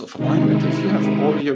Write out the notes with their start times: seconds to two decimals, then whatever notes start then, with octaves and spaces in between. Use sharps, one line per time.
0.17 C3 D#3 G#3 D#4
0.50 E4